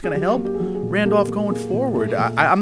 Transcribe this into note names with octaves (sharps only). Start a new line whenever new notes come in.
G#4
F#3 G4
A#3
G4
G#4
F#3 G4
G#4
A#2
A#3 G4 A4
A#3
A#3 G#4
A#2
A3 G#4
A#2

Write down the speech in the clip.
going to help Randolph going forward. I, I- I'm